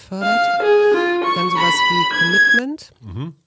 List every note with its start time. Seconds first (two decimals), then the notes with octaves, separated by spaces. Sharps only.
0.23 F5
0.63 G#4
0.94 F4
1.24 C#6
1.58 B5
2.13 G#6